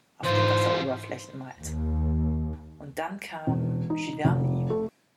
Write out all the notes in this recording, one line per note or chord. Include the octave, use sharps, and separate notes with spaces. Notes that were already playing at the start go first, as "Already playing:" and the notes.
G#2 E3 F4 C5
D#2
E1
D#4
F1
A3